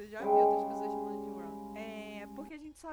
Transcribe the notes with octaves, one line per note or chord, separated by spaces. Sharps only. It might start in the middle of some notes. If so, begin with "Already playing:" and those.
C#3 G3 G#3